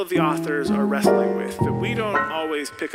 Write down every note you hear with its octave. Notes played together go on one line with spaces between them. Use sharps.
E3
G#3 F4
G3 F4 F#4 G#4 A#4 D5
E1 A#5
C#5 C6 E6 F#6 A#6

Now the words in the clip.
of the authors are wrestling with that we don't always pick